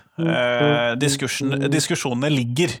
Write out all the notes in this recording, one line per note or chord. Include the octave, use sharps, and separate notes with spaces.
E3
D3
C#3
C#3